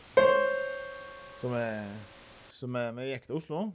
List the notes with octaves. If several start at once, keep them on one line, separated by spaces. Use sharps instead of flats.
C5 C#5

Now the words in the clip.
Så, så, vi, så vi, vi gikk til Oslo.